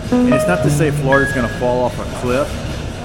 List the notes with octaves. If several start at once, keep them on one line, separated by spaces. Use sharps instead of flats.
B3
D#5
D3
G#6